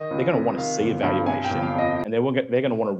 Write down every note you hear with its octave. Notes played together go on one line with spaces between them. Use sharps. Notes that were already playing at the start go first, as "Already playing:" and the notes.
Already playing: D#3 D#5
C#2
C3
D#3 F5
G1
G2
C3 G#5
G5
G1
F5
F2
D#5